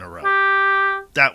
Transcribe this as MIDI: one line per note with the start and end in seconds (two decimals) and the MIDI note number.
0.24 0.99 67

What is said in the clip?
a row. That